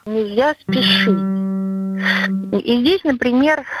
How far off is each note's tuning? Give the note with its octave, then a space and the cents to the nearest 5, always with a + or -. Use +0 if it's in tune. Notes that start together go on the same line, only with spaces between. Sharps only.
G3 -35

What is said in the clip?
Нельзя спешить. И здесь, например,